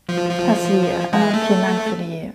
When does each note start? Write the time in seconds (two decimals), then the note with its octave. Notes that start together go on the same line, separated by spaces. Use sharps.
0.09 F3
0.30 F3
1.13 G#3
1.34 A3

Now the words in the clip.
dass sie äh, vielen Dank für die,